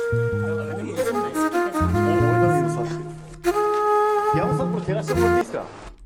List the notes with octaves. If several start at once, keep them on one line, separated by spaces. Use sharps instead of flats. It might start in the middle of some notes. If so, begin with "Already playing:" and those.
Already playing: A#4
A#2
G#2
C5
A#4
G#4
D#4
F4
D#4
F2
G#4
G#2 F4
A#2
F3
D#3
F4
G#4
D#3
F3
D#3
F3
D#3
G#4
F2 F4